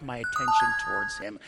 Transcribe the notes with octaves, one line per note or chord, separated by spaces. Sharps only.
F#6
D#6
A5
G#6